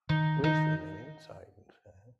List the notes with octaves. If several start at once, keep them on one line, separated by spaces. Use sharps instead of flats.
D#3 D#4
D#3 D#4